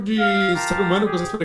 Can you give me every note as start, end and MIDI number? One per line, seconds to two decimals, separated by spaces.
0.19 0.51 77
0.54 0.99 65
0.54 0.99 67
0.54 0.99 70
0.54 0.99 77
0.54 0.99 81
1.05 1.35 67
1.05 1.35 68